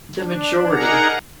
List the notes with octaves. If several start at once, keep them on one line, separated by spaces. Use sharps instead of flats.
D4
D#4 G#4 A#4 F#5 A#5